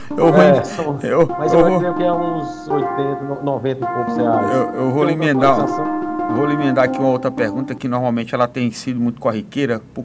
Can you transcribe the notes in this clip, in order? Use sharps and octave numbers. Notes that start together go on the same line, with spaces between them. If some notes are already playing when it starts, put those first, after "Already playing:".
D4
G4
F4
F4
F4
D#4
F4
D#4
F4
G4
F4
F4
A#3
D#4
D4
F4
G4
F4
D#4
F4
D#4
F4
F4
D#4
F4
D4
C4
D4